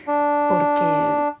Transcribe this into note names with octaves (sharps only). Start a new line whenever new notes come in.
D4